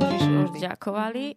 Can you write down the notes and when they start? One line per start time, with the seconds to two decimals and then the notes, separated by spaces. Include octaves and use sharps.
0.01 C#4
0.10 F4
0.20 D3